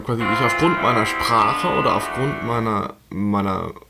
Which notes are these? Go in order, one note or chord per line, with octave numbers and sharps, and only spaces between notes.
E3 A3 C4 F4
B2 G3 C4 E4
F3 G#3 B3 D4 F4
E3 A3 D4 F#4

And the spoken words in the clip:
quasi, die ich aufgrund meiner Sprache oder aufgrund meiner, meiner,